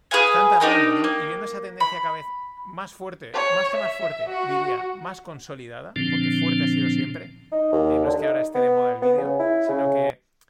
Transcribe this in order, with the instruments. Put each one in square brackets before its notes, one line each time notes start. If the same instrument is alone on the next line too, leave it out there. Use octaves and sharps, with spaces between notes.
[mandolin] G#4 B4 F5 G#5
D4 D#4 G4 A#4
A#3
B5
[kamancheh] C#5
E5
F#4
[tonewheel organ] A#2 D3 F3 C4 D4
[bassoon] D#4
D#2
D3
D#4
B3
B3
C#3
E4
C#3